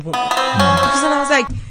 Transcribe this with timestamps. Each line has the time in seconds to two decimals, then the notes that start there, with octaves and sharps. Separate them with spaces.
0.13 B3
0.31 B3
0.37 C4
0.59 C#4
0.77 C4
0.83 C#4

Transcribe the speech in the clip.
woman. Mm. Because then I was like,